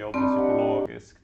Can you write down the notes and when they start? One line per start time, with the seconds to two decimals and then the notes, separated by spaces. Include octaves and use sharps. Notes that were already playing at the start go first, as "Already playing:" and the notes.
0.14 G3 C4 D4 D#4
0.38 C3 F#5